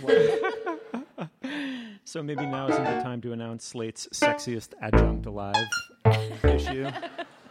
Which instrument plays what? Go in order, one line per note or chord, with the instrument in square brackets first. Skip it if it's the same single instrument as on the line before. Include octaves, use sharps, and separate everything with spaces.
[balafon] A4 A#4 C#5
[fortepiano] B4 F#5
D6
E4 G4 A4 D#5 F5 F#5
A#3 F#4 A5
[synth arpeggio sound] D4
A1
G#5
F6
A2
D2